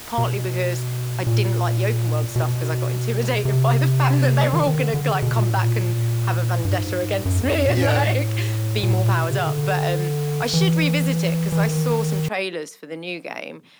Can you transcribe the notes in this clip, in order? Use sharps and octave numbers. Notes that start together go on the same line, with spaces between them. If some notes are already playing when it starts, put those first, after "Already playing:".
B2
A#2
B2
C3
D#3
D#3
D3
D3
C#3
B2
A#2
A2
A#2
G2
G#2
F#2
E2
F2
A#2
A2
A#2
A2
A#2
B2
C#3
D3
E3
E3
D#3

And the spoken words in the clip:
partly because I didn't like the open world stuff because I got intimidated by the fact that they were all going to like come back and have a vendetta against me and Yeah. like be more powered up. But um, I should revisit it because I saw some trailers for the new game,